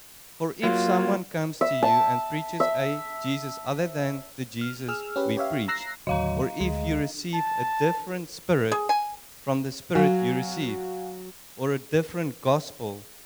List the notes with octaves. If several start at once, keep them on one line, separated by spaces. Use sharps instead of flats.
F#3 A#3 F4
E5
A5
E5
F6
G#4 E6 F6
C#4 G4 B4
G4 C#5 E5 F5
A#5 E6 F#6 A#6 C7
D#2 A2 D3 F#3 D#5 F5 A#5
D2 G#3
A5
G#4
G#5
F#3 F#4 F5 G#5